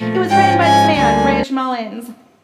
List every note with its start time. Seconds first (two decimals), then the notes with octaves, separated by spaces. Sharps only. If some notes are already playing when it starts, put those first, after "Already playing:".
Already playing: A#2 F3 A3
0.30 G#2 F3 G#3 C#4 G5
0.64 G#5
0.98 D2 D3 G3 A#3 D4 G#5